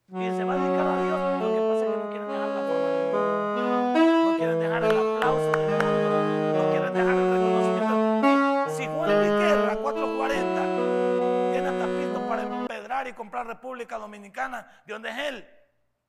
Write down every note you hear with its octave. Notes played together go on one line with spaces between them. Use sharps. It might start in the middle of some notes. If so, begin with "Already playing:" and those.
F#3
C#4
F#3
A3
G#3
C#4
E3
G#3
B3
E4
E3
A3
D#3
G#3
D#3
F#3
F#3
A3
A3
C#4
D#3
G#3
A3
E4
F#3
B3
F#3
B3
G#3
B3